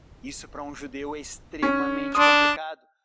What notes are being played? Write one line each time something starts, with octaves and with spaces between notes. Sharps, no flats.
C#4
D4 C6 D#6